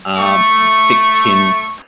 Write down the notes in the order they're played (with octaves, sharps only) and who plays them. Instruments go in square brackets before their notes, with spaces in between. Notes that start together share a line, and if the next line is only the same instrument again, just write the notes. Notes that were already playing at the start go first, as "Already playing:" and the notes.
[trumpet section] A3 C#6